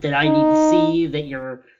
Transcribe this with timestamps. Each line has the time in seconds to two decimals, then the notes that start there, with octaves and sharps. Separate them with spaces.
0.24 D#4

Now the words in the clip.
That I need to see. That you're